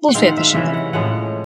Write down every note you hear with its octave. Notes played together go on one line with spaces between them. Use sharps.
F#5
D#3 G#3 C4 F5
F#5
E5 F5
C3 E3 G#3 C#4 E5
F#5
A2 F3 G#3 C#4 F#5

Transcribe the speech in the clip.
Bursa'ya taşındık.